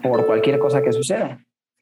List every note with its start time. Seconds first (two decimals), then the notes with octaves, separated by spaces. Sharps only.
0.14 A4